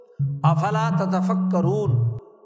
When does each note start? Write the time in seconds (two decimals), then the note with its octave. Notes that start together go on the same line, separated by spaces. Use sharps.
0.19 C#3
0.43 D#3
0.67 D#3
0.91 F#3
1.63 C#3
1.87 A#2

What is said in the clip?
افلا تفق کرون